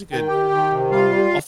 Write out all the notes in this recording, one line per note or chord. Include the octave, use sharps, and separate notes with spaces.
D#3 G5
D#3 G4 G5
D#3
C3
G3 F4 F5
G3